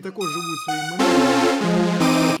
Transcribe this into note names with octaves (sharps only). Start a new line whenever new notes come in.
D#6
F#5
C4 C#4 F4 A4
F3 G#3
E3 C4 D#4 D6 D#7